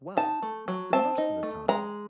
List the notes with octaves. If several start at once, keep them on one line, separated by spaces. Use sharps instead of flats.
D#4 A5
A3
F#3
C4 A5
D#4
A3
G#3 A#5